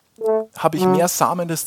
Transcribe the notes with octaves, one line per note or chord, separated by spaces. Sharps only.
A3
F#3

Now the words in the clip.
habe ich mehr Samen des